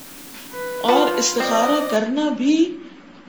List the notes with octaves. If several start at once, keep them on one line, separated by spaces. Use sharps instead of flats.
B4
F4 B4 F#5 A5
C4 D5 D#5